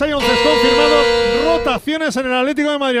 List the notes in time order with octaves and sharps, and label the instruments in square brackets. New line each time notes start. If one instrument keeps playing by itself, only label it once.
[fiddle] A#3 B4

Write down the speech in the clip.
Hay once confirmados. Rotaciones en el Atlético de Madrid.